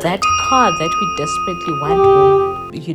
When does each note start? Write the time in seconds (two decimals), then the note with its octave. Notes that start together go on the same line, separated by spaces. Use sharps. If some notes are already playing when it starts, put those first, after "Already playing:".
0.22 D#6 D#7
1.87 G4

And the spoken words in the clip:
that car that we desperately want will you